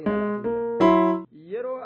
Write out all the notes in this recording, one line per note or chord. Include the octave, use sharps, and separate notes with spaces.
G#3
A#3
F#3 E4 B5 C6